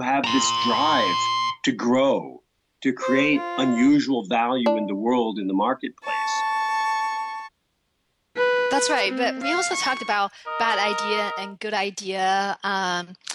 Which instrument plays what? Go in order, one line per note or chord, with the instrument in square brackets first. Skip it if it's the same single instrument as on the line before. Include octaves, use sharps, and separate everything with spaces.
[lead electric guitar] A#5 C6
[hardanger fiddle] C5
F4
[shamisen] D4
[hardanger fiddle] A5 C#6
[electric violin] B4
B4
C4
F5
C#6
[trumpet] A#4 [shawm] D#5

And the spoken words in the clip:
have this drive to grow to create unusual value in the world in the marketplace. That's right. But we also talked about bad idea and good idea, um,